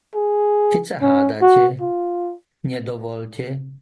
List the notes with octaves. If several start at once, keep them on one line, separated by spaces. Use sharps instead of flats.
G#4
C#4
F#4
F4